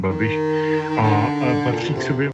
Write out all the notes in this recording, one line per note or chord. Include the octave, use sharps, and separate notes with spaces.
D#3
D3
A#2
B2
C3